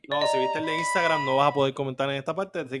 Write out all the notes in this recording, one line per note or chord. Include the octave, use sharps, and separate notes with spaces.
D5
D#5 A#5
B5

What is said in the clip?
No, si viste el de Instagram, no vas a poder comentar en esta parte, así